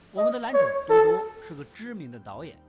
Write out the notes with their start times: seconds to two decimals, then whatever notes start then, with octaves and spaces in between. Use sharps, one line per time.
0.18 D#5
0.54 C#5
0.90 A4